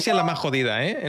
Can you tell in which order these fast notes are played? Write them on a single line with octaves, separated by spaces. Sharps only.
F5 D6 F#5 B5